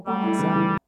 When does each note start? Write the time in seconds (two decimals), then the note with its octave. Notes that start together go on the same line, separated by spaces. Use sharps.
0.07 G3 A3
0.23 E4
0.39 E3
0.54 E3